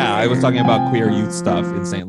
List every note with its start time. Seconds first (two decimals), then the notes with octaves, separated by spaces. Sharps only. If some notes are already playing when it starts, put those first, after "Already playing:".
Already playing: F3
0.23 C3
0.57 G#5
0.65 F3 G5
1.06 F3
1.47 F3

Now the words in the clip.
Yeah, I was talking about queer youth stuff in St.